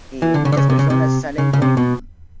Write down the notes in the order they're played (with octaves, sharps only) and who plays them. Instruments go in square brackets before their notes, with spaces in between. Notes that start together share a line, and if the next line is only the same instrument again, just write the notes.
[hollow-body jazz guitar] E3
D3
C#3
D3
C#3
C3
C#3
C3
C#3
C#3
C3
B2